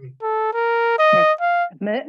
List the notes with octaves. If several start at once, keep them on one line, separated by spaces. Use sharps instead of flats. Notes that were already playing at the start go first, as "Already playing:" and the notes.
A4
A#4
D#5
F5